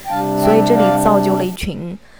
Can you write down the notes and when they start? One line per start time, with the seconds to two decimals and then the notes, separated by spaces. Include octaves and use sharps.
0.06 G5
0.10 C3 G3 D4 F5 A5
0.43 E5 G5
0.76 D5 F5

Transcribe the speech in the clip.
所以这里造就了一群